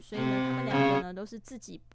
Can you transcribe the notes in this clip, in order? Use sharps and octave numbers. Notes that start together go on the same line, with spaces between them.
C3
C#3